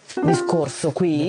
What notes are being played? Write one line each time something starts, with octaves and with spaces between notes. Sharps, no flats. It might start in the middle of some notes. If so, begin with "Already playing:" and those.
F#4
D4
G4
F4